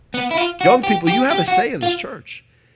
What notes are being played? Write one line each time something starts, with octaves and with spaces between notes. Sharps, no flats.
B3
E4
F4
F#4
G4
G4
G4
F#4
F4